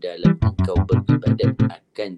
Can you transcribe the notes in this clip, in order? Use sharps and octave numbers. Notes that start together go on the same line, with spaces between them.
E3 G3
F#2 A2
F#2
E2 G2
G2 B2
B2 D3
A2 C3
A2 C3
A2 C3